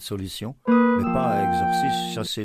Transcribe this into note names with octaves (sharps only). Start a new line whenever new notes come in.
A#3 B4 D#6
F3 G5 E6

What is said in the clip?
solution, mais pas exorcisme, chasser